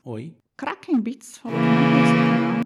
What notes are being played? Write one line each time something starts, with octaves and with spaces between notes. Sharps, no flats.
C#3 E3 A#3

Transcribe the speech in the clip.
Oi. Kraken Beats falou que não conhecia o canal.